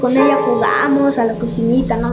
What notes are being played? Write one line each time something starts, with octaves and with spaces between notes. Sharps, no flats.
G#4 A4 C5 D5 A5 B5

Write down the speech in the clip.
con ella jugamos a la cocinita, ¿no?